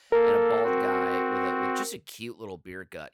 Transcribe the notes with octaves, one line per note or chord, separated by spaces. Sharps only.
A#3 A4 A#4
C4 F#4